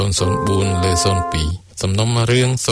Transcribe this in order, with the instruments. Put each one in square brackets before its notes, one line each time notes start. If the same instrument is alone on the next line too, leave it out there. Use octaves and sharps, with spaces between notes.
[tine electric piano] C4 G#4 A4 [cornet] C5
[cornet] F4